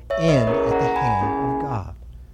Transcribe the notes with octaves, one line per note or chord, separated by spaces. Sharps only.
C#5 E5
B4 D#5
A#3 C#4 E4 G#4 A#4 C#5
F#5 A#5
G#5 B5
A#3 C#4 E4 G#4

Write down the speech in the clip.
end at the hand of God.